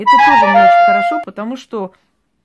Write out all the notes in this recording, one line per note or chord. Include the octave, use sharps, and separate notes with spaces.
B5
G#5
A#5
D5
F5